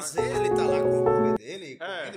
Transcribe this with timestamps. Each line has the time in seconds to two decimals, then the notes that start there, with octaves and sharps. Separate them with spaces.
0.18 B2 A4
0.34 G#4
0.51 A3 F#4
0.68 C#5
0.84 B2 C#5
1.06 A4
1.18 A3